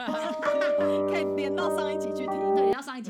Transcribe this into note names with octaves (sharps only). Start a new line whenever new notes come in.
D#4
D5
G2
D#4
G4